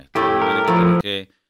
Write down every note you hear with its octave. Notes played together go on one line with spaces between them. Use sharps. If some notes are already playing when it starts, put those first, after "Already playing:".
A2 A3 G4
A#4
A2 F3 A3